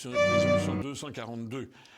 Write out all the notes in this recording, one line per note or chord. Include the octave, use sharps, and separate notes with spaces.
G2 D#3 F#3 B3 D5